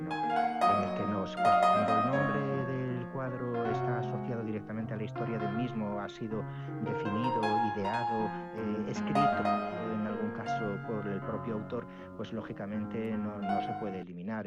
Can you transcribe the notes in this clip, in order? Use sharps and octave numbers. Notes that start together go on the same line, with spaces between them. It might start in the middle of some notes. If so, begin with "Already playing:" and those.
Already playing: D#3
G#5
A#3
F5
F#5
F#3 D#5
D#4
F#3 F5
D#5
F5
D#5
C4
D#5
G#2 C#5
F3
F3
C#4
F4
C3 F#4
G#3
D#3
C3
C#3 F4
F4
F4
F4
C#3
D#3
A#4
D#3 C5
A#5
F4 G#5
F4 A#5
G#5
F3
G#2
G#3
D#5
F5
G#2
D#5
F3
A#3
C#3 F5
C#3
F#2
F#2
F#2
D#3
G#2
G#2
F5
D#3 F#5